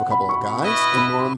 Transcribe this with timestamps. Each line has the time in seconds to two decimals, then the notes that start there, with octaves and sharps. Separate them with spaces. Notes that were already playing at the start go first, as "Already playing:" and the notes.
Already playing: F#5
0.11 B5
0.29 C#6
0.63 E4 B4 D#5
0.97 B5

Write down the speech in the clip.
a couple of guys in Norman